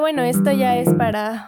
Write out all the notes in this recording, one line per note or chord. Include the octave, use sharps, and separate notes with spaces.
E3
G2
G2
E3
G2 D#3 F3